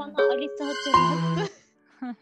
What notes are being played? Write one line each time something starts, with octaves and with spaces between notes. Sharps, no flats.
G#4 C#5
C6 F#6 G6
E3 F4 B5 C6